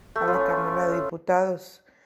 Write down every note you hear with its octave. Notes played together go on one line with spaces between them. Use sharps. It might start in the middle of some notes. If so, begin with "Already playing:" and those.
A3
B3
F4
C#4